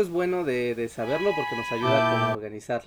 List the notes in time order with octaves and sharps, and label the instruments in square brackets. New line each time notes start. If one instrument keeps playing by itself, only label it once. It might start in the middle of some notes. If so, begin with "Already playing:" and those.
[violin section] G#5 B5
[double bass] A#2 [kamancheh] E4 [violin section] G4 A5 G6 [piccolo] D6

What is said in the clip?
es bueno de, de saberlo porque nos ayuda como a organizar